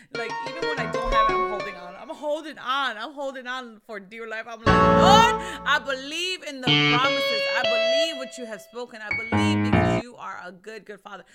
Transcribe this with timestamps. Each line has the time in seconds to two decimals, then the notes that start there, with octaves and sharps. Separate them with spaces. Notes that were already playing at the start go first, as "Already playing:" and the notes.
0.15 A#4
0.29 A#5
0.46 C5
0.62 A#4
0.77 E2
0.94 C5
1.12 C#5
1.29 F#4
1.60 D5
4.66 A#1 G2 F#4 A4 C#5
6.68 D3
7.05 C#5
7.65 E5
9.11 C#7
9.32 G#2
9.73 A#1